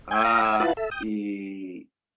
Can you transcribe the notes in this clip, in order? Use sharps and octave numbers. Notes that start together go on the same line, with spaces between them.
G5 G#5
F5 A#5
E5 G#5 E6
E4 F4 B4 F#5 A5
A4 E5
G5 D#6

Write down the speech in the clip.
y